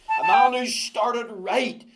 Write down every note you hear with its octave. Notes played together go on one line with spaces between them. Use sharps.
A5
A5
G5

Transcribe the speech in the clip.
A man who started right.